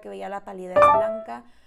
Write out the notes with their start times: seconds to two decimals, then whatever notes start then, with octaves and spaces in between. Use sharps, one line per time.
0.76 D5
0.82 D6
0.88 A5
0.94 E5